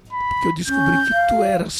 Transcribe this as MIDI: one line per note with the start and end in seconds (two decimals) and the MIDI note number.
0.13 0.53 83
0.67 0.99 61
0.67 1.28 91
1.12 1.55 77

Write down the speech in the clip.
Porque eu descobri que tu eras